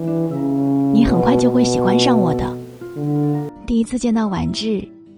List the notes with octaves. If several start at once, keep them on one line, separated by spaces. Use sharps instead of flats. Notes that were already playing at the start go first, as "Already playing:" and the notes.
Already playing: E3
C#3
B2
B2
D3